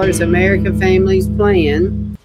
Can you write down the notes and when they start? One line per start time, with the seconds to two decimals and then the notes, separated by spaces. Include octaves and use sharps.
0.02 D2 G#2 E3